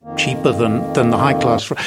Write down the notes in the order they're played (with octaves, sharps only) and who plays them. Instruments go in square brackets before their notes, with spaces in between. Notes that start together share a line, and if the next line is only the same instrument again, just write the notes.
[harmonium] F2 D#3 A#3